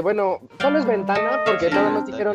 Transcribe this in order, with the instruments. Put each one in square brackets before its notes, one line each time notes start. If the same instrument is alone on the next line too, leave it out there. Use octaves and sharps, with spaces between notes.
[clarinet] G3 [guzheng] D5 F5 G5
[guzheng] A3 [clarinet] D#5
[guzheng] C#5 E5 F5
[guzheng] C4 A#4 [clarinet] D4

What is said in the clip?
Bueno, tal vez ventana, porque Sí, nada más ventana.